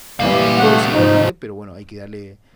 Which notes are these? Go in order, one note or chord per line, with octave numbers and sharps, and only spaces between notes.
A#2 E3 G3 G#3 F5
A3 F#5
G#2 F3 D#4